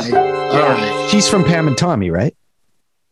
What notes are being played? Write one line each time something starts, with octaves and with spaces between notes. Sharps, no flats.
D3 G4 G#4 C5 F#5 C6 E6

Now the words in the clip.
okay. All Yeah. right. She's from Pam and Tommy, right?